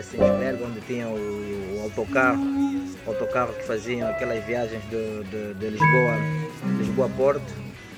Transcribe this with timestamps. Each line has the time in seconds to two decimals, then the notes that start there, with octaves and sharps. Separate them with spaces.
0.18 G1 G2 C4 D5
2.08 C#4
3.08 C5
4.01 E5
5.80 D#3 B5 G#6 C#7
6.62 C3 G3 G#3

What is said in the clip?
assim, os clergo, onde tinha o, o autocarro, o autocarro que faziam aquelas viagens de, de, de Lisboa, Lisboa Porto.